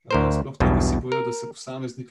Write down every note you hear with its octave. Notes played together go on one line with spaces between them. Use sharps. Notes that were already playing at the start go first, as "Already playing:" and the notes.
D2 A#4 C5
B1 E2 G2 B2
A#4